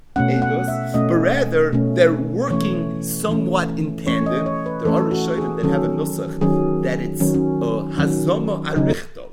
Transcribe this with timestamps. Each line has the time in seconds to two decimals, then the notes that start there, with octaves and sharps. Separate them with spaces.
0.16 B2 A3 C#4 F#5
0.42 F#5
0.68 E5
0.94 B2 A3 C#4 D#5
1.72 B2 A3 C#4
2.50 E3 A3 C#4 C#5
3.29 E3 A3 C#4
4.07 E3 A3 C#4 C#5
4.26 D#5
4.46 C#5
4.66 B4
4.85 E3 A3 C#4 A4
5.11 F#4
5.38 G#4
5.63 D#3 F#3 C#4 A4
6.41 D#3 F#3 C#4 G#4
7.20 D#3 F#3 C#4
7.34 C#4
7.98 D#3 F#3 C#4
8.76 C#3 F#3 C#4 D#4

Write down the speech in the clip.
Eidos, but rather they're working somewhat in tandem. There are Rishonim that have a Nusach that it's uh, Hazama Arichta.